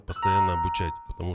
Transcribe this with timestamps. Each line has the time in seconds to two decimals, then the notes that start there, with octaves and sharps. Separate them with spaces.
0.09 F#6
0.16 E6
0.22 A#5
0.29 F#6
0.35 A#5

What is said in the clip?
постоянно обучать, потому